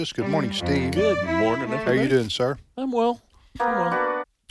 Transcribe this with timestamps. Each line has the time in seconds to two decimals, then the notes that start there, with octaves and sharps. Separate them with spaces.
0.20 G3
0.58 F2
0.98 D5
1.26 E4
1.67 A3
3.60 A#3 B3 A#4
3.91 D4 F#4 B4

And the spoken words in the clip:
us. Good morning, Steve. Good morning, How everybody. are you doing, sir? I'm well. I'm well.